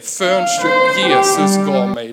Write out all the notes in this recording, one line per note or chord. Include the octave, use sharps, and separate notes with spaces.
F5
C5
G4
G3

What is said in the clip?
förrän Jesus gav mig